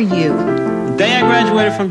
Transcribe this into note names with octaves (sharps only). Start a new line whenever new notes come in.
C3 D4 F4
F3 A3 E4
F4
C3 E4 G4
F3 A3
C3
F3 A3
C3 F4 A4
F3 A3
A2 E5 G5